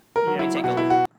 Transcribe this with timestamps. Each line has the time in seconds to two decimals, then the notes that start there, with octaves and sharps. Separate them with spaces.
0.16 A#4
0.27 F#3
0.39 E4
0.64 B2 F#4
0.77 E4
0.90 F#4